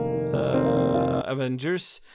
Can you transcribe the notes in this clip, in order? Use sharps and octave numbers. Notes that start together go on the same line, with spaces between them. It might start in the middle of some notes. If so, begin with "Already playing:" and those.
Already playing: F1 D#3 A#3
D#3
F1
D#3 C4
A#3
F1 C4
F1 F4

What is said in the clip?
uh, Avengers.